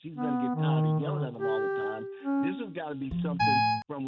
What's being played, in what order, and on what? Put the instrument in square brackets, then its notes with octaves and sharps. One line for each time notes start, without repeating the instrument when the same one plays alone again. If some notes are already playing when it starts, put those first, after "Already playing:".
[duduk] B3
D#3
D3
G4
C#4
[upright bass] F3
[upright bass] A2 [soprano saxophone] G#5